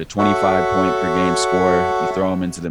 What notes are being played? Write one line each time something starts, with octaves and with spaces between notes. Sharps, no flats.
F#4 A4 C#5 E5 F#5